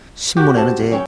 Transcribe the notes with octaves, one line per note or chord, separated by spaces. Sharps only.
F#4 G4
C4 A5
F#3 C#4 G5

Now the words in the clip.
신문에는 이제